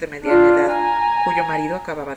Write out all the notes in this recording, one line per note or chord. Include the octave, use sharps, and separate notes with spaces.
D4 F4
G#5 A#5